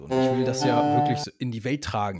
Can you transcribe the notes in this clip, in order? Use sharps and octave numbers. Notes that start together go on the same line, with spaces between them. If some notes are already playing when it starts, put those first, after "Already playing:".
C3
D3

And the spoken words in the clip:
Und ich will das ja wirklich in die Welt tragen.